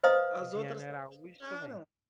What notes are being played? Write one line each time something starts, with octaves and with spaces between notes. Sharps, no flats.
B4 C5 D#5 F5 A#5 D#6